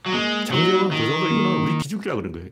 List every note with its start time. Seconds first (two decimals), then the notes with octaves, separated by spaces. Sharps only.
0.06 F#3
0.12 G#3 A#3
0.52 F#3 D#4
0.91 D#3 D#4
1.30 A#3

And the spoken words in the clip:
장재원, 거정동 이거는 우리 기죽이라 그런 거예요.